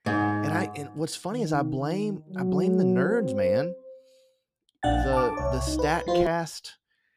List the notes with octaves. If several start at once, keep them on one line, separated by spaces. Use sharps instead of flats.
G#2
D#3
D#3
F#3
C4
C5
A#1 D4 F#5 G5 A6
A5 D6
C2 C#5
D#4
B4
F3 F4 C5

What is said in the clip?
And I and what's funny is I blame I blame the nerds, man. The the Statcast